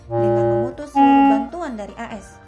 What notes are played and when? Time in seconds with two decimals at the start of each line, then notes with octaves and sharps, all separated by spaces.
0.08 A#2
0.96 C#4